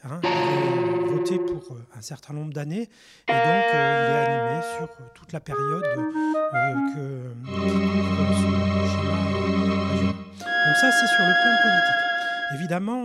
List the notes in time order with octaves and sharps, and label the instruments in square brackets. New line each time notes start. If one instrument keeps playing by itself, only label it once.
[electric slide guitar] F4 F#4 C#5 A5 A#5
[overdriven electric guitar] A#4 F5
[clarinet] G#4
D5
D#4
D#4
D#5
F5
C#4
[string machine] F#2 G3 D#5 C6 C#6 E6
[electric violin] F5 G#6